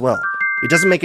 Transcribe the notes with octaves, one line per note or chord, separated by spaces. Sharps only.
F6
D6 G6
G6 C7
C7
G6 C7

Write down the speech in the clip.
well. It doesn't make